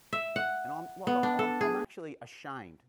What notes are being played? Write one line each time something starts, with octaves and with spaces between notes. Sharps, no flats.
E5
F#5
B3
D4
A4
G#4